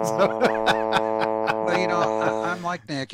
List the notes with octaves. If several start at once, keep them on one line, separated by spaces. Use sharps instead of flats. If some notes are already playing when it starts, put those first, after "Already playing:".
Already playing: A2
A2
A2